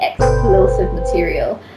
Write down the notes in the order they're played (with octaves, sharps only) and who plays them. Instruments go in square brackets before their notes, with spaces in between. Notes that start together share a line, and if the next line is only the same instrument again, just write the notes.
[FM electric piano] G1 B2 A4 B4 C5 G5